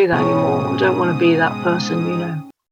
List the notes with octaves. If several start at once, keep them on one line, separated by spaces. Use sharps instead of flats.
G#2 B2 C#4 G4 A5 D#6